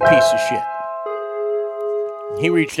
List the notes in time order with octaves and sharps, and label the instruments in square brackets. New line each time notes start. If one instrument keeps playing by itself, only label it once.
[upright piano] C5 E5 G6 [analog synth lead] G#5
[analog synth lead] G#4